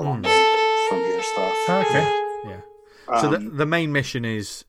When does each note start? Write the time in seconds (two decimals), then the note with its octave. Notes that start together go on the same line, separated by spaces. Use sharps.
0.25 A4
0.56 A4
0.86 A#4
1.18 A4
1.81 G#4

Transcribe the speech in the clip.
long Hmm. way from here stuff Okay. Yeah. So the Um, the main mission is